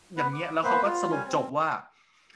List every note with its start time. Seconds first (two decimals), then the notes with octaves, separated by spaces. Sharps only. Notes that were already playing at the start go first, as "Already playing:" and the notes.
0.17 B3 B4
0.33 D6
0.64 A#3 B3 B4 C5
0.85 F4
1.12 G3 C#4 G#5
1.27 C4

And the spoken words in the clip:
อย่างเงี้ยแล้วเขาก็สรุปจบว่า